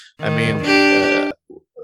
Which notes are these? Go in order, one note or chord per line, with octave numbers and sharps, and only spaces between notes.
D#3
D4 G4